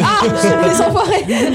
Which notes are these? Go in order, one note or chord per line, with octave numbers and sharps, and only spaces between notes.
E4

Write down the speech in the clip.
Ah Les enfoirés